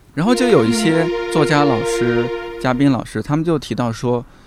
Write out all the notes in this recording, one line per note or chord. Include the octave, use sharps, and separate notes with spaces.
F4 A#4